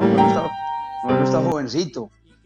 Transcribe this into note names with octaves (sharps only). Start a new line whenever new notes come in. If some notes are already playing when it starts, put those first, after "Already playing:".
Already playing: A2 E3 G3 A#3
G5 A#5
C3 G3 C4